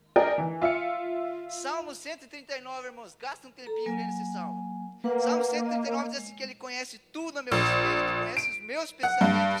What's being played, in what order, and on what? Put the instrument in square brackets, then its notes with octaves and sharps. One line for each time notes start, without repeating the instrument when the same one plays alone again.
[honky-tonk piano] D4 G#4 A#4 D#5 G5
E3
F4 E5 F6 C#7
[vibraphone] A4 A#5
F#3 A#3 G#5
[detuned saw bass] A#3 [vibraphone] B4 F#5
[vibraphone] D#5
G#3
[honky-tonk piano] A#1
D7
F#5
G2